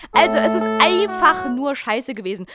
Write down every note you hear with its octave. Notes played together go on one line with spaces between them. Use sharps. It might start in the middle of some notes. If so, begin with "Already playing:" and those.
A2 A4
A4
F#4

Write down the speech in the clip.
Also, es ist einfach nur scheiße gewesen.